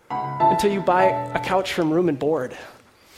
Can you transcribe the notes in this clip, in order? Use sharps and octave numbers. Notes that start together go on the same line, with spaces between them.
C#2 F#5 B5
E3 E5 A5
E2
E1 E5 A5